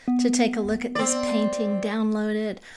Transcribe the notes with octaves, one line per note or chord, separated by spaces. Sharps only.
B3
C4 D5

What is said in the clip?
to take a look at this painting, download it,